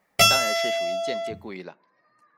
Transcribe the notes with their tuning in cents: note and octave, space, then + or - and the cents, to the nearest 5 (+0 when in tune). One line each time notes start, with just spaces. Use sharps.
E5 +30